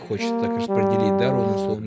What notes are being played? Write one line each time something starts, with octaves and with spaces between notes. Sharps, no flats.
A#3
G3